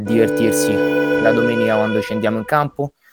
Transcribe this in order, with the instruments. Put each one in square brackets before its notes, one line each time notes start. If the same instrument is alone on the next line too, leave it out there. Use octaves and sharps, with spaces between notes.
[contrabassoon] D2 [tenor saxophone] B4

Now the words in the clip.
divertirsi la domenica quando scendiamo in campo